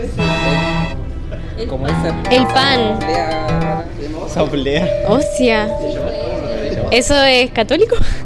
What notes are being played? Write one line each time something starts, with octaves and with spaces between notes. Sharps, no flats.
E3 D#4 E5
E2
G#4
G3
A#2
G#5
G3
F5
G3
G#4
C6
E3
G3
D5 D#5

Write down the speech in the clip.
Como esa, El pan. oblea rara. Esa oblea. Hostia. ¿Eso es católico?